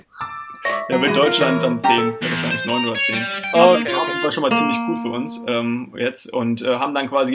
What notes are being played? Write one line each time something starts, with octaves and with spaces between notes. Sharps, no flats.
D6 E6 A6
C#5 D5 E5 A#6
F#3
E3 G#3 F#4
F4 A#4
E3 A#4 C#5
G3 G4 G5 A#5
A4
E2
C5
A#5
C#5
G3
G5
A#3
F4
A#3